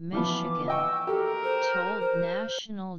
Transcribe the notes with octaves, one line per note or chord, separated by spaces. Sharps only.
E3 F3 B3 D6
D#5 G5 C#6 E6
G4 A4 A#4
C5
C5